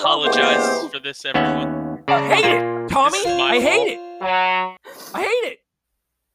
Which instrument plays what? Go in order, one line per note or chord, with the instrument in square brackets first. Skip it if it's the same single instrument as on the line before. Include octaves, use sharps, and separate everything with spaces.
[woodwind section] E3 G#3 A#3 B3 G4 C5
[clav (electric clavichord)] D#2 B3 C#4 E5 F#5
C#3 D5 A5 A#5
A#2 A#3 F4
[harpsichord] F4 C5 C#5
[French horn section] F#3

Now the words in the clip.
apologize Oh, no." for this, everyone. I hate it, Tommy. This is my I hate fault. it. I hate it.